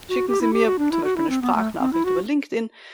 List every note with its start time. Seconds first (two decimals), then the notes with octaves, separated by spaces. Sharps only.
0.09 F#4
0.28 G4
0.41 E4
0.53 G4
0.66 F#4
0.78 D4
0.91 E4
1.04 F#4
1.16 E4
1.29 C4
1.42 B3
1.54 A3
1.80 C4
1.93 E4
2.05 F#4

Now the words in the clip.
Schicken Sie mir zum Beispiel eine Sprachnachricht über LinkedIn